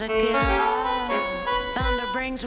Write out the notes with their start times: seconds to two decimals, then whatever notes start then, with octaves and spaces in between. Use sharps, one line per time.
0.08 A3
0.34 C#4
0.48 G4
0.58 A4
0.84 B4
1.09 C#5
1.47 B4
1.84 B4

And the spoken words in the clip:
a killer. Thunder brings